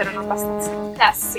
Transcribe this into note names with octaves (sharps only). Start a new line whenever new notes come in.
G#3